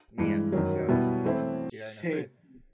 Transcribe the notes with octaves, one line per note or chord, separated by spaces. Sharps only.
G2 E3 G#3
F#2 D#3 F#3
B2 G3 B3 E4
E3 A3 C4 E4